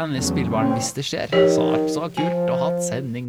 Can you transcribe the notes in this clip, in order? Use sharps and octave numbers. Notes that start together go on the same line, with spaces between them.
E2 C#3 E3 F#3 A3
C#2 A#2 E3 C4 C#4
D#3 F3 G4 C#5
F3 G#5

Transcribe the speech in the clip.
endelige spillbaren, hvis det skjer, så har det vært så kult å ha sending